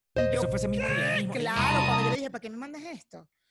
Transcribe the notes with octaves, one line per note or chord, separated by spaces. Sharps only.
D#1 A#2 C5 D#5
A#1 C3
B2 D3 G#3
E1 C2 A5 A#5 D#6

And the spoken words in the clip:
Y yo, Eso fue ese mismo día. mismo- claro, cuando yo le dije, ¿para qué me mandas esto?